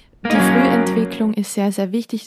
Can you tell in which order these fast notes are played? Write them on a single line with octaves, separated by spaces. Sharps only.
A#3 D#4 C#4 F#3